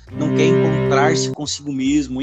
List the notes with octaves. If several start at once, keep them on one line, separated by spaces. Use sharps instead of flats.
C3 G3 C4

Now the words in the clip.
não quer encontrar-se consigo mesmo.